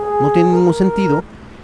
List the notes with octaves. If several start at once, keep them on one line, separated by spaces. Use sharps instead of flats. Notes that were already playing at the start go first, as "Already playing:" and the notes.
Already playing: G#4
A#4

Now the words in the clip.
no tiene ningún sentido.